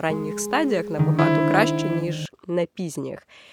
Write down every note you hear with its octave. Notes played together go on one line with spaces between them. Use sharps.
G#3
D3 D#3
E4 C5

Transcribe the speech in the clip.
ранніх стадіях набагато краще ніж на пізніх.